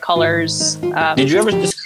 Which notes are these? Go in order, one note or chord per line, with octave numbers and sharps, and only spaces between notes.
G#2 D#3 F4
D#4
F4
G#4
G4
F4
D3 F3 G4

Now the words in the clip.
colors. Um, did you ever just